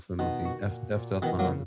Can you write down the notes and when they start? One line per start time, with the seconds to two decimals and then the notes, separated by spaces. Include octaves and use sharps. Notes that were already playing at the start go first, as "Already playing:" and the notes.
0.19 B2 D#3
0.45 F#4
0.71 A#2
0.97 A#2
1.22 B2 D#3 E3
1.39 F#3 A#3
1.48 C#3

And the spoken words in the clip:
för någonting efter, efter att man hade